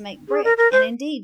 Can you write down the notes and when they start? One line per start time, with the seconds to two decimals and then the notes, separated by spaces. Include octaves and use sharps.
0.29 G#4
0.44 A#4
0.57 A#4
0.72 C5